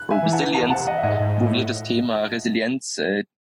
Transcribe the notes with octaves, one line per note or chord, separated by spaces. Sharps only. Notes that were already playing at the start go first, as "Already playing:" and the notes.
Already playing: F#6
E5 G#5
E3
F#5 A5
D#3 F#5 A5
A2
C3 F#5 A5
D#5 F#5
E5
G#2 D#5 F#5
G#2
A2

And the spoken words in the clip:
for Resilience, wo wir das Thema Resilienz äh,